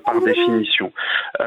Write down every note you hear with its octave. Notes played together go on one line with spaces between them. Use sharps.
G#5
F4
F#4
B4
F4